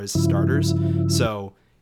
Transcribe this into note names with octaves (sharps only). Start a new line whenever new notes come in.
G2 C#3 F3 E4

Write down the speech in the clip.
as starters. So,